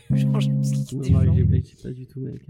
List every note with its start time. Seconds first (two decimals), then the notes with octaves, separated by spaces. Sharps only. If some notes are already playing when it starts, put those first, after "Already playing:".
0.10 C#3 G#3 A3 C4
1.09 E2 G#2 D3 F#3